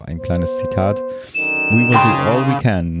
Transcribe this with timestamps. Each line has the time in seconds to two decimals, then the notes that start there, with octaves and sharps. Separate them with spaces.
0.17 B3 C5
1.35 F#2 D3 D#3 E7
1.94 C#3 G5 C6